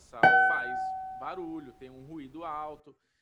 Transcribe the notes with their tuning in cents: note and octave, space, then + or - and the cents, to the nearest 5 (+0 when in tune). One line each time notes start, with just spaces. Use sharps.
F#5 +40